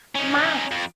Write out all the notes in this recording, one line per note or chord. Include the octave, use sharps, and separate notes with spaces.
C#4 D#4
F2